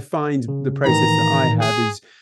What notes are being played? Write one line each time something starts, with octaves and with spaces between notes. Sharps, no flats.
C#3
A2 D#3 E3 A#5
G#4